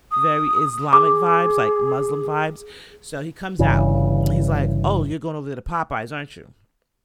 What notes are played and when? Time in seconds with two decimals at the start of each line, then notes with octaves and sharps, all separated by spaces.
0.12 D#6
0.93 G#4 D6
3.59 G1 G2 C#3 E3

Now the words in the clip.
very Islamic vibes, like Muslim vibes. So he comes out and he's like, "Oh, you're going over there to Popeyes, aren't you?"